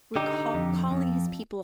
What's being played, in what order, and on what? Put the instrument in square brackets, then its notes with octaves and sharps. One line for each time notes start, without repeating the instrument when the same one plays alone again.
[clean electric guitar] D3 D#4 G4
F2
F2